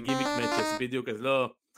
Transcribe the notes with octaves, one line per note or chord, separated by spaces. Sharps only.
C4
D4
D4
F4
D#4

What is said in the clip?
gimmick matches בדיוק, אז לא,